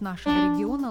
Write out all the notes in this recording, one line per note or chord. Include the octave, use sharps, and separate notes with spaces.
D4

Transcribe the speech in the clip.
нашего региона